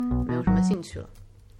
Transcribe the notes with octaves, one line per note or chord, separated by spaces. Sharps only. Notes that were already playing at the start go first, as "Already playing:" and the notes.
Already playing: B3
B1
B2
G#1 F#3